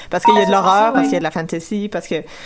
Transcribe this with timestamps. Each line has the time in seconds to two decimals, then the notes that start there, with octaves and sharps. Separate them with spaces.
0.25 A#5
0.36 E5
0.64 C6
0.95 C#4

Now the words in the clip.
Parce qu'il y a de l'horreur, ouais. parce qu'il y a de la fantasy, parce que...